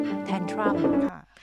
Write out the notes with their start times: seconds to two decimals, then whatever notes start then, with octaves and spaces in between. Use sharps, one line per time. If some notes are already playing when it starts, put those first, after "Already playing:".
Already playing: A2 A3 D4
0.10 G3
0.28 G3
0.46 A2
0.66 F#2 D4
0.75 E4
0.83 F#2 D4
0.93 C#4